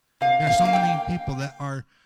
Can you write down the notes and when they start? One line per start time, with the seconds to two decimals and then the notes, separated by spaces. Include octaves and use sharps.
0.21 C3 F5
0.47 F5
0.61 A#3 F5
0.73 G5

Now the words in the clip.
There are so many people that are,